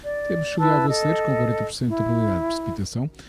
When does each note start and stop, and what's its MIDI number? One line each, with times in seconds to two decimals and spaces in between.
0.04 0.57 74
0.60 0.86 64
0.60 0.86 71
0.60 0.86 81
0.60 0.86 88
0.89 1.67 69
0.89 1.67 75
1.89 2.73 64